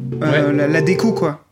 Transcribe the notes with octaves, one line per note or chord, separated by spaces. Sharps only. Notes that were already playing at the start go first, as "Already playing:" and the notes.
Already playing: C3 F#3 A#3
F#4 A4
G4 A#4
C3 F#3 A#3 A4 C5
G4 A#4
F#4 A4